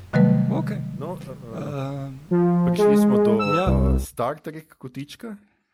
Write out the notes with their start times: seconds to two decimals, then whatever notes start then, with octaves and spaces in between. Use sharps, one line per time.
0.13 C3 D#3 F#3 G3 A3 B4
2.31 F3
2.78 G#3
3.39 E6
3.66 C2